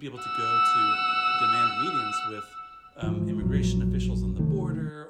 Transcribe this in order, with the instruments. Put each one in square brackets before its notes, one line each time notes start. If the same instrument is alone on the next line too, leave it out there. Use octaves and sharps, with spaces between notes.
[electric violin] F#5 E6
[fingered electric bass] G#2 E3 F3
A#1 F2 F#3
C3 D#3 A3